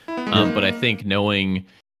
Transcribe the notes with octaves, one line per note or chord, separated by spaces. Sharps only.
E4
B3
G#3
D#4
A#3